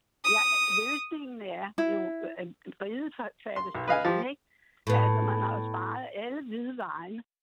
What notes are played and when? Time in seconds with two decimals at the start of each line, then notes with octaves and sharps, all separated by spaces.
0.24 D#6
1.78 E4
3.56 C6
3.75 B1
3.88 B4 D#5 F5 G#5
4.05 F3 G4
4.87 A2 B3